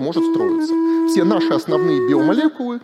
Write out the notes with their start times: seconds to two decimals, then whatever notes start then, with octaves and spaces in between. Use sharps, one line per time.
0.15 E4
0.40 F#4
0.49 E4
0.59 D#4
0.67 E4
1.68 F#4
2.14 E4
2.19 D#4
2.36 D#4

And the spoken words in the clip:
может строиться? Все наши основные биомолекулы,